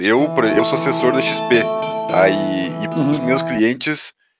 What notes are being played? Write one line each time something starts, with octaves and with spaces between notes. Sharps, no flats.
E3
A3
E3
A3
A3 A5
A3 G5
A3 G5
E3 G5
B3
E3
B3
E3